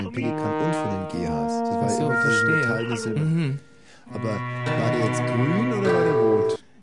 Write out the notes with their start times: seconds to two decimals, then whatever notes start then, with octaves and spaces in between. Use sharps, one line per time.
0.22 D#3
1.14 A#3
2.07 A#4
4.10 B2
4.66 D#3 A5
5.85 A2 E4 G4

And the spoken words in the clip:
den Pelikan und von den GHs. Das war so, immer dieses verstehe. metallene. Silber. Mhm. Aber war der jetzt grün oder war der rot?